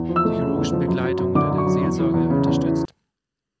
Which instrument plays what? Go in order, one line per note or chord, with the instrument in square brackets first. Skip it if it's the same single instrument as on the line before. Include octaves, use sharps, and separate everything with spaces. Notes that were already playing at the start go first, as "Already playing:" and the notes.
Already playing: [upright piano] E2
F3
E6
A3
C#3
E2
F3
F#2
F#3
F#2
D3 D6
F#2
C#6
F#3
E2
E3
E2
C#3
E2
E3